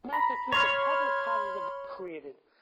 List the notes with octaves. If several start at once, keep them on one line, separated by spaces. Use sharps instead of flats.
A#5 B5
C#5 B5 C6 F6